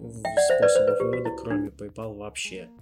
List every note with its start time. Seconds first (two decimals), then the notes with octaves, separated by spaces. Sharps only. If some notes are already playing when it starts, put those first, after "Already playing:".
0.25 E5 G5
0.37 D5 F#5
0.50 C5 E5
0.62 B4 D5
0.75 C5
0.87 B4
1.00 G4
1.13 F#4
1.25 E4
1.50 D4